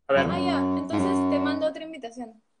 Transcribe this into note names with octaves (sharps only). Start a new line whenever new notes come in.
F#2
E2
F#2
G#2
F#2